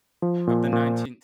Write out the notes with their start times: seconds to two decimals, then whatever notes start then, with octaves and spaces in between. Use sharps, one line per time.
0.22 F3
0.47 A#2
0.73 A#2